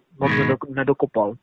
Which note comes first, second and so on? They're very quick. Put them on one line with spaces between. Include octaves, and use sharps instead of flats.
F2 B2 D#3 G#2 G#3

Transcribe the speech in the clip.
moc nedokopal.